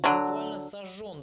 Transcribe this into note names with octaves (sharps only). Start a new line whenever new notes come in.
D3 F#3